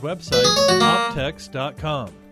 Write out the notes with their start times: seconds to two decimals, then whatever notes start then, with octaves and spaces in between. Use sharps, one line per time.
0.32 B4
0.44 G#4
0.56 C#5
0.68 F#4
0.80 A#3